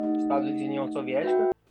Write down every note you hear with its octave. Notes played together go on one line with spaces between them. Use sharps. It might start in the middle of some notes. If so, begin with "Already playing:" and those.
Already playing: A3 D#4 G4 D#5 F#5
F#4 B4 E5 G5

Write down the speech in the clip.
Estados Unidos e União Soviética.